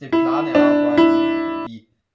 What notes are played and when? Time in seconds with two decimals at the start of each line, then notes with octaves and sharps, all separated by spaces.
0.12 E4
0.55 D4
0.97 E4